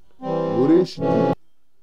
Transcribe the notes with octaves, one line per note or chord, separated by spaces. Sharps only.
E3 G3 C4
F2 C3 E3 A3 C#4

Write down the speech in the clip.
Le riche dit,